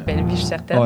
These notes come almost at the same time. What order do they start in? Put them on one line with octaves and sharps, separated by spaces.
G2 E2 F3 A#2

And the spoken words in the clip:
une belle vie, je suis certaine.